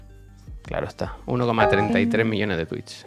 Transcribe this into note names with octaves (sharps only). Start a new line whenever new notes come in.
G4 D#5 G#5
A#3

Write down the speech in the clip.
Claro está. 1,33 millones de tweets.